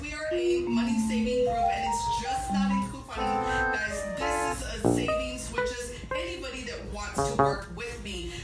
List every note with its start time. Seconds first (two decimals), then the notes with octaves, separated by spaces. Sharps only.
0.19 D#5
0.31 F4
0.67 A#3
0.88 A3
1.25 B4
1.47 F5
1.62 G5
1.87 A#5
2.25 G5
2.50 G3
2.70 B5
3.17 B3 C4 A4 G5
3.48 G6
3.90 D5 D#5
4.21 F4 A4 G#5
4.85 A#1
5.08 D#5
5.58 B4
6.11 C5
7.18 C#3
7.39 C#3